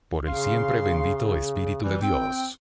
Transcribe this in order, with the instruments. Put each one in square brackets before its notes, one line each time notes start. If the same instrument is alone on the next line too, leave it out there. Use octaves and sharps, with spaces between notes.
[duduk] C#3 [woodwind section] F5 C6
[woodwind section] E3 [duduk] G3
[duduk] C4 [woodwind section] G5